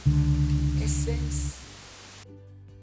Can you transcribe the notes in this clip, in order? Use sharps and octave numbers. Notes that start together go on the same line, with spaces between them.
C#2 D3